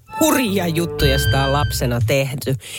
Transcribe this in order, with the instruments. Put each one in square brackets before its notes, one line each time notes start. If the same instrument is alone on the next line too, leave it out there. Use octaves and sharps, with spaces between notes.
[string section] A5 E6
G#1 D3
[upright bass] C2 [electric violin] G6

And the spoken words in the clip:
hurjia juttuja sitä on lapsena tehty.